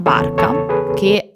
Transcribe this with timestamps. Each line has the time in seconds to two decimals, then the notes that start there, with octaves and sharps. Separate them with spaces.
0.06 E2 C#3 E3 B3 A4 C#5
0.38 A4 C#5
0.69 G#4 B4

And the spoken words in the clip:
barca che